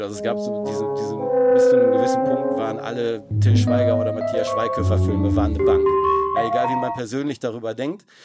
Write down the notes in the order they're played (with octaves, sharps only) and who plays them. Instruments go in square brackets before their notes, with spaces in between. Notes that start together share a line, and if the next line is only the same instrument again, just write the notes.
[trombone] G#3
C#3
[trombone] C4 [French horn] B4
[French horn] C#3
[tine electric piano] G#2
B3
D#5
E5
C5
C#6
F#2
D4
D#2
[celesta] G4
C6
C#6
F5
A#5